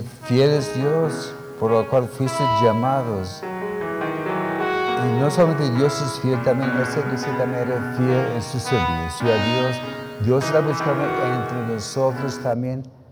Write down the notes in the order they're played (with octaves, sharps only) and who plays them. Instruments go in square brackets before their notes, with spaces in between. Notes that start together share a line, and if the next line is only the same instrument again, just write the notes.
[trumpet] D#4
[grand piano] G#3 [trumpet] D#4
[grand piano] E3
B2
C#3
[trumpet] C#4
E4
[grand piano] D#3
F#3
G#3
E3
D#3
F#3
E3
[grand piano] G#3 [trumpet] F#4
[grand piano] A#3
G#3
F#3
E3
[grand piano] C#3 [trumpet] E4
[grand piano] A#2
B2
C#3
B2
C#3
B2
C#3
[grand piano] B2 [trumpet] B3
[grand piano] C#3
B2
C#3
B2
C#3
B2
E3
[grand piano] D#3 [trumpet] A#3
[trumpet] B3
[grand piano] A#2
[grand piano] B2 [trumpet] D#4
[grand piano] C#3
[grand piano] E3 [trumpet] D#4
[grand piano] E3 [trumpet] E4
[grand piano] D#3
C#3
[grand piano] D#3 [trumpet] F#4
[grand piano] B2
[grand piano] C#3 [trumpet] E4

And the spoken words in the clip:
fiel es Dios, por lo cual fuiste llamados. Y no solamente Dios es fiel, también esta iglesia también era fiel en su servicio a Dios. Dios está buscando entre nosotros también